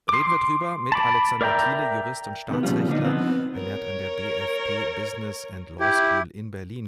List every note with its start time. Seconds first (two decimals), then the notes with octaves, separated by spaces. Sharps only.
0.09 C6 D6
0.92 A5 B5 D6
1.41 A#4 D5 E5 G5 A#5
2.49 C3 D#3 G#3 B3
2.63 A#2 C#3 F3 G3 F4
2.88 D3 F3 D4 D#4
3.05 F3 B3 C4
3.56 A#4 C#5
5.80 E4 G4